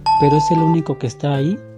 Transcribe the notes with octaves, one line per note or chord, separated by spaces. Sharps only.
A5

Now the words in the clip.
pero es el único que está ahí,